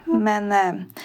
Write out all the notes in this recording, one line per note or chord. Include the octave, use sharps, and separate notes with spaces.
E4